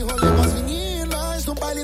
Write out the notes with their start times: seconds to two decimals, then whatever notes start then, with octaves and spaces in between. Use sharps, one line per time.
0.18 E2 E6